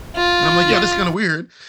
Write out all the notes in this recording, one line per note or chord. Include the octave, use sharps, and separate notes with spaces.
F4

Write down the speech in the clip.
And I'm like, yeah. yo, this is kind of weird.